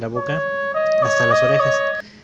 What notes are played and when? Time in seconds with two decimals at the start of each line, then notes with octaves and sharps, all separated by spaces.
0.16 C#5
0.74 D#5
1.03 C#5
1.31 D#5
1.60 C#5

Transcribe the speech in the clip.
la boca hasta las orejas.